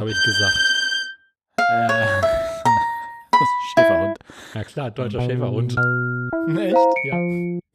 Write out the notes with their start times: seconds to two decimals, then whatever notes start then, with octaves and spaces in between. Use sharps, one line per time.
0.12 G6
1.58 F5
1.89 C#5
2.23 E5
2.65 A#5
3.33 B5
3.77 E4
5.18 B2
5.77 B2 F6
6.33 E4
6.72 C5 F5 A#5
6.96 C#7 D7
7.12 F3